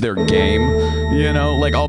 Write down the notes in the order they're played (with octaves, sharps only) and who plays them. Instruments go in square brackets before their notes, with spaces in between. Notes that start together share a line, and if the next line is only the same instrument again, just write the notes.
[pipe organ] D#2 A#6 [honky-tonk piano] A3